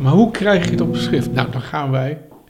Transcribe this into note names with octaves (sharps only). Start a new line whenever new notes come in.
F3
A#2
D#3
B3